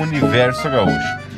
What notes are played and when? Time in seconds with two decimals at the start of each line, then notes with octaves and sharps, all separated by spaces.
0.21 D#3 A3 C#4 E4 G#4 E5
0.42 D#5
0.65 E5
0.85 D#3 A3 C#4 E4 G#4 F#5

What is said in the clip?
o universo gaúcho.